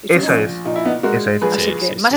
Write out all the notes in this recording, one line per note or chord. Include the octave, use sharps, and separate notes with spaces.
C#4
D#4
A#1 C#4
A#2 D#4
E4
B3 D#4
G#3 F#4 A#4
A#1 G#4 B4